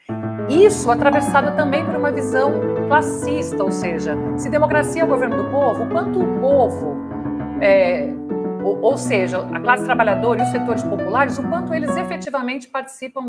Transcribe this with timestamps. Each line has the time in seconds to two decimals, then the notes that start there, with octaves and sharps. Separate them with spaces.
0.09 A2
0.23 A2
0.38 G#3
0.53 D2
0.69 E1
0.83 D3
0.98 D2
1.13 A1 G#5
1.27 F#3
1.34 C#5
1.42 F#3 D5
1.58 A1
1.72 G#2 C#5
1.87 F#3 B4
2.03 G#1
2.12 A4
2.18 G#1
2.32 G#3 A4
2.39 B4
2.46 A2 A4
2.54 B4
2.62 E3 A4
2.68 B4
2.76 A2 A4
2.91 F#2 A4
3.06 F#1
3.22 F#1 B4
3.37 E3
3.51 D3 A4
3.67 F#3
3.82 D2
3.96 D3
4.12 E1
4.26 D2
4.41 E1
4.57 E1
4.71 C#2 G#4
4.86 C#3
5.02 C#2 A4
5.09 B4
5.16 C#3 A4
5.31 G#1 C#5
5.45 G#1
5.61 E3 C#5
5.75 G#1
5.90 B2 G#4
6.06 E2
6.20 F#3 A4
6.36 F#3
6.51 F#1 B4
6.65 C#3
6.81 F#1
6.95 C#3
7.11 D2
7.25 D2
7.40 D2
7.55 C#3
7.70 E2
7.85 E2
8.00 D3
8.15 D3
8.29 F#3 A4
8.44 F#3
8.59 D3 B4
8.74 D3
8.90 B1
9.05 B2
9.19 B1
9.35 B1
9.48 E3
9.63 G#3
9.78 E3
9.93 E2
10.09 B1 E5
10.23 B1
10.39 B2 F#5
10.53 B1
10.68 G#1 E5
10.83 E3
10.98 E3 D5
11.13 G#1
11.28 E2
11.44 F#3
11.57 B2
11.74 E2
11.88 F#3 C#5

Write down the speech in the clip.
Isso atravessado também por uma visão classista, ou seja, se democracia é o governo do povo, quanto o povo é, ou, ou seja, a classe trabalhadora e os setores populares, o quanto eles efetivamente participam